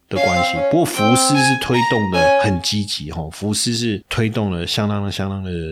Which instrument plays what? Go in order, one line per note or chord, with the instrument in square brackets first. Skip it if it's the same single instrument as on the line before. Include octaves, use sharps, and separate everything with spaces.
[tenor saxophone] C#4 [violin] F5
[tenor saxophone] C4
C#4
[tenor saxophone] C4 [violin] G5
[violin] G#5
A#5
[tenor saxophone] C#4 [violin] G#5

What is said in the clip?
的关系，不过福斯是推动的很积极哈，福斯是推动了相当的相当的